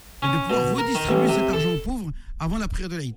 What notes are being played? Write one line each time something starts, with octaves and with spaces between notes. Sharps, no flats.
C#4
B2
A#4
D#3
A1
C3
A4